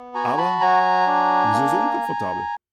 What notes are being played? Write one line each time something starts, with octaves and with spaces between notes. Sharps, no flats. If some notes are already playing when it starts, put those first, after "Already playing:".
Already playing: B3
F#4 G#5 A#5
A5 B5
F#3 G#5 A#5
D4
A#3